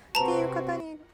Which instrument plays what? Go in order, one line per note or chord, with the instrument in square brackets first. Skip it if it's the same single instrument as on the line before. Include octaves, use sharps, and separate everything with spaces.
[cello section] C3 C4 F#4 [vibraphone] B4 C5 [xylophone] A5 A#5